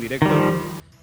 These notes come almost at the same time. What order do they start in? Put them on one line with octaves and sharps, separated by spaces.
D#3 G3 F3